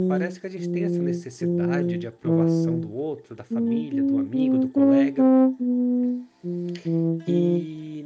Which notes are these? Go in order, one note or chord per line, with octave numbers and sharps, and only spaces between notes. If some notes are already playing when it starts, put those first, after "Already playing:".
Already playing: F#3
F3
F3
E3
A#3
C#4
C4
C#4
C4
B3
F3
E3
F3